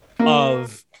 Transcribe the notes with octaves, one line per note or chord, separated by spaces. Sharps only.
A#3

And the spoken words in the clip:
of